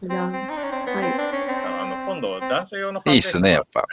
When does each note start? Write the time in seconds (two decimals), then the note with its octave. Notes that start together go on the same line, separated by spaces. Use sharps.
0.10 C4
0.33 C4
0.50 D#4
0.57 D4
0.64 C#4
0.72 C4
0.87 B3
1.02 C4
1.18 D4
1.33 C#4
1.48 C4
2.41 C4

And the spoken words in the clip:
じゃん。はい。あの今度、男性用のいいっすね、やっぱ。